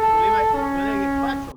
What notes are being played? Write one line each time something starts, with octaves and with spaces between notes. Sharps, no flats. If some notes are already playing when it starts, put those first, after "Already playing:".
Already playing: A4
C#4